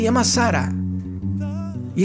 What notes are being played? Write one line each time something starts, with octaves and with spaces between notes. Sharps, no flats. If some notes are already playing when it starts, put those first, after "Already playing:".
Already playing: F#2
F#2
F#2
G2
B2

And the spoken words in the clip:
llama Sara y